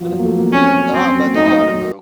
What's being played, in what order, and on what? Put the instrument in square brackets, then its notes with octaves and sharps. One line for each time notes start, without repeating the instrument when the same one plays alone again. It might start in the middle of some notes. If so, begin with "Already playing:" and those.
Already playing: [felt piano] F3 F#3
F#3
A#3
A3
A#3
[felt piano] C4 [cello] C#4
[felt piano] F#3
[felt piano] F#3 [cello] C4
[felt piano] F#3
F#3
A#3
[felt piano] A3 [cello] D#4
[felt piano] F#3
F#3
F#3